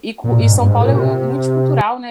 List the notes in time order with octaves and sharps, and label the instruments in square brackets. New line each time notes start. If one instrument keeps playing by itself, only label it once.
[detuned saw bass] A#2
G#2
G2
G#2
A#2
C3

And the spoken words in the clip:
E, e, São Paulo é multicultural, né?